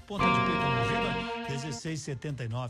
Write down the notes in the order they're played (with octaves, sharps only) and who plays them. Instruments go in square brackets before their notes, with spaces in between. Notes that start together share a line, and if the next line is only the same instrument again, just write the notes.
[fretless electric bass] F#1 C3 F#3 [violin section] A#3 [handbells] C6 D6 D7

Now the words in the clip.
Ponta de peito bovina 16,79.